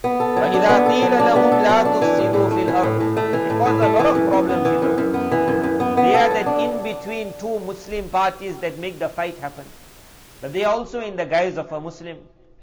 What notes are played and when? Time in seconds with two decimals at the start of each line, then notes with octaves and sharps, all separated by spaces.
0.04 B3
0.20 A4
0.36 F#3
0.54 D4
0.69 B3
0.86 A4
1.02 F#3
1.19 D4
1.36 B3
1.52 A4
1.69 F#3
1.85 D4
2.02 E3
2.18 A2
2.34 A2
2.51 A3
2.68 E3
2.83 A2
3.00 A2
3.17 A3
3.33 E3
3.50 A2
3.66 A2
3.82 A3
3.99 E3
4.15 F#2
4.33 F#2
4.49 B3
4.65 E3
4.82 F#2
4.98 F#2
5.14 B3
5.32 E3
5.48 F#2
5.63 F#2
5.80 B3
5.97 B3
6.14 A4
6.30 F#3
6.46 D4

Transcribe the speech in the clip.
وَإِذَا قِيلَ لَهُمْ لَا تُفْسِدُوا فِي الْأَرْضِ They cause a lot of problems in the world. They are that in between two Muslim parties that make the fight happen. But they also in the guise of a Muslim.